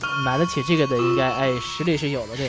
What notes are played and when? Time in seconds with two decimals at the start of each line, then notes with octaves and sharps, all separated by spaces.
0.03 C#6 F6 D#7 G7
0.99 F4 E6 E7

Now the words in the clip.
买得起这个的，应该哎实力是有的，对。